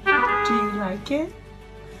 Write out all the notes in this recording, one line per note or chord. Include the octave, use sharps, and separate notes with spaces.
G4
D4
B3
B4
G#4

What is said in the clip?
Do you like it?